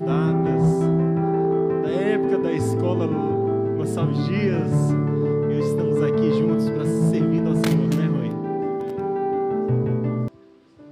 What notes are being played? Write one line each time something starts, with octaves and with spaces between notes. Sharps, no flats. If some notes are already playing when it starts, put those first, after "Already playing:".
Already playing: E3 G3
C4
G3
E3
E3
E4
C4
G3
A4
E4
C4
G3
A4
B3
G3
A2
E4
B3
G3
A2
E4
A3
F#3
D3
D4
A3
F#3
D3
D4
A4
D4
A3
C5
A4
D4
A3
C5
E4
A3
E3
E3
E4
A3
E3
E3
D4
B3
G3
G4
D4
B3
G3
G4
D4
A3
B2
B2
D4